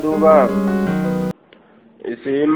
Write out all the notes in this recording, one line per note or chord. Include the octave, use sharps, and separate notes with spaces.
G3 G#3
C#4
G3 G#3
F#4
D#3 F#3
B3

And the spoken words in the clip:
دوبا اسم